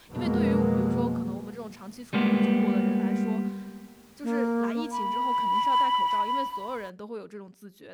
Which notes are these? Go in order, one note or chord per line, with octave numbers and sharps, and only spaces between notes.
F2 B2 F#3 G#3 A#3
G3 G#3 A#3 B3
A#3
B5